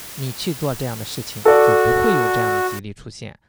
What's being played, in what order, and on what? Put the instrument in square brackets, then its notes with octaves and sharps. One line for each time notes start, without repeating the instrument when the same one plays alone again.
[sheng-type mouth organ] F#4 [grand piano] A4 D5